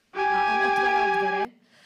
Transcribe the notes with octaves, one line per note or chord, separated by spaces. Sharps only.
G4 G#5